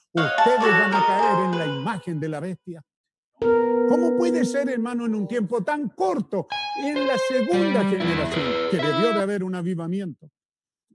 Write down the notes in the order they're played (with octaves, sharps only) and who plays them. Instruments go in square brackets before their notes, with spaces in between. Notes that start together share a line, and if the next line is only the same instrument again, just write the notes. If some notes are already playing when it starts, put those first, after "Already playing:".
[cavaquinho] C#5 D#5 F5 F#5
A5
F#4 A4 C#5 D5
A#4 D#5
G#4 C5
B4
[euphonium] B3 [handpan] A#4
[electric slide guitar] G#5
C5
G3
E2 E3 E4
G#4 A#4 B4
E4 E5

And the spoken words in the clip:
Ustedes van a caer en la imagen de la bestia. ¿Cómo puede ser, hermano, en un tiempo tan corto, en la segunda generación, que debió de haber un avivamiento?